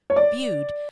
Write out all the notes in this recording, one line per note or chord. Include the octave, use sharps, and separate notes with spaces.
C#5
D5